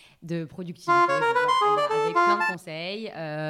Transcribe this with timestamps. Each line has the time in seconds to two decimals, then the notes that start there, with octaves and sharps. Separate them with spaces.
0.88 F4
1.09 C#5
1.21 A#4
1.35 B4
1.48 C6
1.61 G#4
1.77 D5
1.90 A4
2.15 F4
2.40 A5